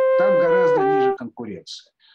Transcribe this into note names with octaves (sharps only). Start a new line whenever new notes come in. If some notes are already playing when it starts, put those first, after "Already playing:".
Already playing: C5
B4
G4